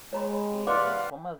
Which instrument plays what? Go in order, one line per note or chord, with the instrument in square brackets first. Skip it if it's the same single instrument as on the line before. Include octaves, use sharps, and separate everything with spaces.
[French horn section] G#3 [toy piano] C#5 A#5 B5
[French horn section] C3 E3 [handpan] B4 D5 F#5 [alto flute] F5 [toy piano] C6 D6